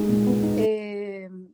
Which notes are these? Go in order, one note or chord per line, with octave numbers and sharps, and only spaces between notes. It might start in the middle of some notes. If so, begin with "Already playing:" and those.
Already playing: G#3 D#4
A#2
B3
D#4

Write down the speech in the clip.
eh,